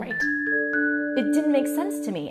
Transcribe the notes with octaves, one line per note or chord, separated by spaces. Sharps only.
A6
D4 G#6
A4 D5 G#6
D4 F#6
A4 D5
D4
A4 D5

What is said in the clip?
Right. It didn't make sense to me.